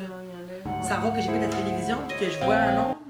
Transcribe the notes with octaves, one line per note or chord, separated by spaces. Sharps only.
D2 G#2 F#5
E4 G#4 C5
C#5 D#5
A#1 C4 F5